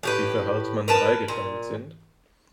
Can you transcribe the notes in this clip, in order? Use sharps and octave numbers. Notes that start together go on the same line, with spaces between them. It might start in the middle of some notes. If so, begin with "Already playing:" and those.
A2 G4 B4
A#4 B4 A5
A#2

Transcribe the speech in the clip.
die für Hartmann dreigeteilt sind